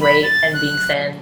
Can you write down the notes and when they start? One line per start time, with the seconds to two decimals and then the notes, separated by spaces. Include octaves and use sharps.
0.01 B5
0.23 A6
0.53 F#6